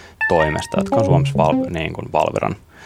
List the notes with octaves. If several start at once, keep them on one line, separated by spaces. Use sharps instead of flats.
A5
A#5
G3
C#4
C#3
C#2
C4